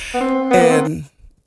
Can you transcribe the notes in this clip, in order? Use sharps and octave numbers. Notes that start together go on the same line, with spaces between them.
B3
C4
B3
A#3
C4